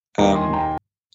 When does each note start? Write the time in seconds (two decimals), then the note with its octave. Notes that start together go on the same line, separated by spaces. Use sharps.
0.18 D#2 D#3 A#3 D#4 G5 A#5
0.35 G#5 C6
0.53 G5 A#5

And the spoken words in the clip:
Ähm,